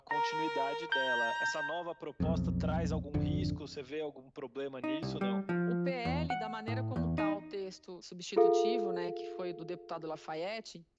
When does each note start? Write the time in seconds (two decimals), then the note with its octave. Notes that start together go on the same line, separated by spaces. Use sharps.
0.11 A#4 A#5
0.92 A#5 G6
2.20 B1 F2
3.14 G#1 F2 D3
4.84 D#4
5.03 C2
5.21 G3
5.49 F3
6.05 E2
6.30 F#5
6.68 A2
6.96 E2
7.18 D#4
8.36 F4 G#4 A4 F5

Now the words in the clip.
continuidade dela. Essa nova proposta traz algum risco? Você vê algum problema nisso ou não? O PL, da maneira como está o texto substitutivo, né, que foi do deputado Lafayette,